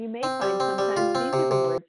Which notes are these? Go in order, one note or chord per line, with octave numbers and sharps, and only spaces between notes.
C4
G3
C4
G3
F4
C4
C3
C3